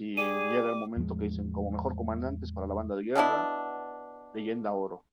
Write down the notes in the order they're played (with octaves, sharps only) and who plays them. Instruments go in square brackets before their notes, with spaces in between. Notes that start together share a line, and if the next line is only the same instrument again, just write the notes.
[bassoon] G3 [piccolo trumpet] G#4 [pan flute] D6 [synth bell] D#7
[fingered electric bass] E2 A2 F3 G#3
[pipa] B2 B3 D4 E4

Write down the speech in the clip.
y llega el momento que dicen como mejor comandantes para la banda de guerra, leyenda oro.